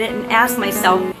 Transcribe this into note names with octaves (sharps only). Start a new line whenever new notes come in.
B3
A#3
B3
D4
G#3
F#3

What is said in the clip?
it and ask myself,